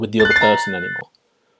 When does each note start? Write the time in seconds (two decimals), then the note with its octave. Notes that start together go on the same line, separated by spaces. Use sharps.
0.20 A6
0.25 F#6
0.30 C7
0.36 A6
0.41 A#5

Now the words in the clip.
with the other person anymore.